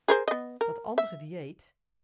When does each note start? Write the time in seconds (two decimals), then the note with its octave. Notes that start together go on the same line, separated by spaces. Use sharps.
0.08 G#4 A#4 C5
0.28 B3 D#5
0.61 A#4
0.98 E5